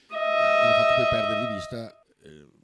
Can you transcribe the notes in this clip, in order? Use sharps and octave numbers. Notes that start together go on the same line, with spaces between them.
D#5 E5